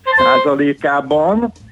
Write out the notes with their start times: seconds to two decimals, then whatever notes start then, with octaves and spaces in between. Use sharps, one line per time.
0.07 C5
0.13 A5
0.18 C5